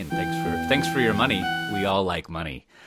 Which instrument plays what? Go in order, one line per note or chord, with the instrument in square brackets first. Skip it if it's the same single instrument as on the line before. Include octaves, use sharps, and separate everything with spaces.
[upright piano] E3 [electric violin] G5
[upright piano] E2
E3
E2
[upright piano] E3 [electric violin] F#5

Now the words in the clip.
And thanks for thanks for your money. We all like money,